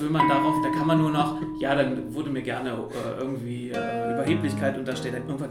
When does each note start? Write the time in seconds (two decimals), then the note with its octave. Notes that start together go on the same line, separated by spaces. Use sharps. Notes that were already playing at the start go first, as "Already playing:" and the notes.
0.20 D#4 B5
3.74 A#3
4.27 G#2
4.91 D#2